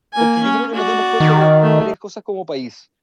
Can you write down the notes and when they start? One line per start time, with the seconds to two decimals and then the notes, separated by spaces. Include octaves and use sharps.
0.13 A#3 G#5
0.43 C#4
0.75 F#4 D5
1.20 D#3
1.63 A3